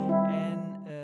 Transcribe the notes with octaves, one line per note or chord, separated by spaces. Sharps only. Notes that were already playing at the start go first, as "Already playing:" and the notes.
Already playing: D#3 G3 C4
E4